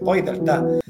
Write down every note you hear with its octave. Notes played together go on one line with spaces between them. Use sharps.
F#3
F#3
E3
B3